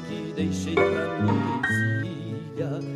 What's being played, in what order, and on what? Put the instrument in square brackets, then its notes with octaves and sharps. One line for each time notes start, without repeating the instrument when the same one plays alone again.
[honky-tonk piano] F4 B4 D5 [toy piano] G4
[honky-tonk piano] C#3 A#3
G6 A#6